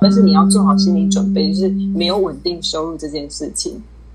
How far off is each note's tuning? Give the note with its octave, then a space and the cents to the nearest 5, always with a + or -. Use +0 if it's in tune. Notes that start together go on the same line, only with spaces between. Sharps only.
G3 +0